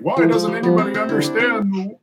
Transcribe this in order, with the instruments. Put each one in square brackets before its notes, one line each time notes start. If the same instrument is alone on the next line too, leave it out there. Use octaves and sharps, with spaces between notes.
[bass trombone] E3 [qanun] F3
[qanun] F3
G3
[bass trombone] F3 [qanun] B3
[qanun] C4
C4
[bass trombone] D3 [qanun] E4
[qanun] D4
C4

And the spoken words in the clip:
why doesn't anybody understand